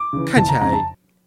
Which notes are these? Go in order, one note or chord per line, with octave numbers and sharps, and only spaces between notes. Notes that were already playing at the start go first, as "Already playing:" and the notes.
Already playing: D6
C#3 E3
F#1 A5
A#5
F2 C#3 A#5
A5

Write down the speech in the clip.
看起来。